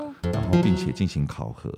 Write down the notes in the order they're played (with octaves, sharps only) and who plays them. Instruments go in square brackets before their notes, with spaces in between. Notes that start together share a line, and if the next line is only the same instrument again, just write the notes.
[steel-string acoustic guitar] F2
A2
F#2
F3
F#3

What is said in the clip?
然后并且进行考核，